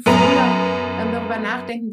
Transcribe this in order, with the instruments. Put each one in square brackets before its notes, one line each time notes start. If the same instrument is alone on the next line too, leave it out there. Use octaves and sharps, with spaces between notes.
[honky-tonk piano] F#2 B3 A#5